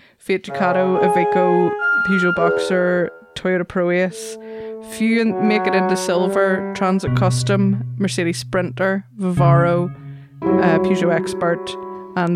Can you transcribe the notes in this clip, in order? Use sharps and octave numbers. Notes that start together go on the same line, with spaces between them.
C#3
G#4
F6
E2
A3
F#3
G3
B2
C#3
F#3 G3 E4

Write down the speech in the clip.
Fiat Ducato, Iveco, Peugeot Boxer, Toyota Proace. Few make it into silver, Transit Custom, Mercedes Sprinter, Vivaro, uh, Peugeot Expert, and